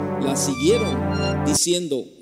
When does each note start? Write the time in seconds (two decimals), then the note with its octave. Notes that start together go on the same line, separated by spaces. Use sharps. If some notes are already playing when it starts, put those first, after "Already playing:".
Already playing: G2 D3 F#3
0.50 F2 D3 G3 D6
1.10 F6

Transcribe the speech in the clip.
la siguieron diciendo,